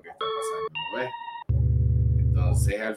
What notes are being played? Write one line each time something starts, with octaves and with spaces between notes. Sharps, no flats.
A4 C#6
A#5
D2 G#2 B2